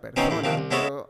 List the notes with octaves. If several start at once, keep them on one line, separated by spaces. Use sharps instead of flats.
B2 E3 F#3 C4 C#4 D#4
D#2 A2
C3 D#3 F3
C2
G#3 B3 E4 A4 C#5 D#5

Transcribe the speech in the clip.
persona, pero